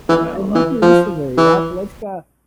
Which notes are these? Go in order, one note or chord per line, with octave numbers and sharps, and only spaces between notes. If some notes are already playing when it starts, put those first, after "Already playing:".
E3
E3
F3
E3